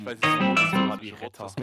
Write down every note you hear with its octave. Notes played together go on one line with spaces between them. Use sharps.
D#3 C#5 D#5
G3 C4
E3 D5 E5
G3 C4